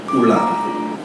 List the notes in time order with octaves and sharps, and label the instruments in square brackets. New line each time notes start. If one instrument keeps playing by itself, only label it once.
[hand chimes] D6
A#5
A3 D4 F4 G#4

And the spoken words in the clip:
ular.